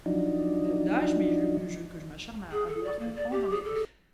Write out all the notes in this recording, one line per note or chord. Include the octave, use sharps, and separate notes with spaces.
F3 F#3 D4 D#4
G#4
A4
D5
A#3
D5
G4
G#4
A4